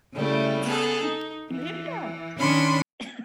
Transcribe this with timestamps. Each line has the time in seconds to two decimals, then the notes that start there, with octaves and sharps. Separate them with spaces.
0.13 C#3 G3 A3 E4
0.64 B3 G#4 A4
1.02 D#4
1.49 E3
2.37 D#3 C#4 D4 B5 C6